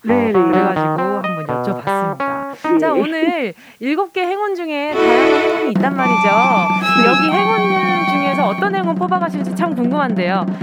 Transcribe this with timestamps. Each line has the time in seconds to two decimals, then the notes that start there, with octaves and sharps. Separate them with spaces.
0.09 G2
0.35 F#3
0.53 F#3
0.76 D#3
0.98 C4
1.24 D#5
1.49 B2
1.87 G3
2.20 C#4
2.64 D#4
4.92 E4 F#4 A4 D#5
6.00 A5 D6
6.83 G#5 E6
7.31 G5 C#6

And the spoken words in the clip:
네네. 그래가지고 한번 여쭤봤습니다. 예. 자, 오늘 일곱 개 행운 중에 다양한 행운이 있단 말이죠. 네. 여기 행운 중에서 어떤 행운 뽑아가실지 참 궁금한데요.